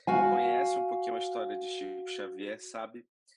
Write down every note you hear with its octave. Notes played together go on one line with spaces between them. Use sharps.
F#4 F5 G#5